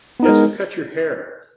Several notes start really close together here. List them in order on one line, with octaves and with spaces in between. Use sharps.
B3 D#4 A#4 G#3